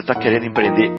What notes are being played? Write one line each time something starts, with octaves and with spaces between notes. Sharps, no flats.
A2 F#5
G#5
F3 A#3 D#4 G5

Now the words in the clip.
está querendo empreender,